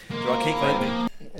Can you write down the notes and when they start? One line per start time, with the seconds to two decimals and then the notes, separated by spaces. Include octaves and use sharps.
0.10 G#3 A#3
0.28 F3
0.46 E4
0.63 C4
0.81 F3 A#3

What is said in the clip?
you want a cake, by the way?